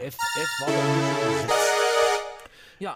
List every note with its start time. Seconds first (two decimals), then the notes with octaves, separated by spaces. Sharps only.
0.19 A#5 F6 A6
0.67 C#3 E4 A4
1.48 G#4 A#4 D5 D#5 F#5 F#6